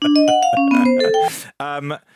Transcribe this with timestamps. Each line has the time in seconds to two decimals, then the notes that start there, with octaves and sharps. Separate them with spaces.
0.02 D4
0.16 D#5
0.28 F#5
0.43 F5
0.57 C#4
0.71 B3
0.85 C5
1.00 A4
1.14 G5